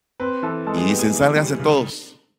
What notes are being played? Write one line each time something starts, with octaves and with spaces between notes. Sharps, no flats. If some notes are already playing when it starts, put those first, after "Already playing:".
C4 B4
E3 A4
G#3 A4
G#4
B3 G4
G#4
E3
G3
C#3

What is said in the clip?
y dicen, sálganse todos.